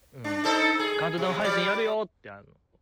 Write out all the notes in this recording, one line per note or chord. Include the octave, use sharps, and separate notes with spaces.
D4
D#4 A4 C5
G#4
C3
G3 D5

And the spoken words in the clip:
うん。カウントダウン配信やるよって、あの、